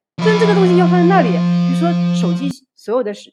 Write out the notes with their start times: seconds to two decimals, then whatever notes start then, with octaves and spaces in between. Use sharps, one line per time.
0.18 F3 B5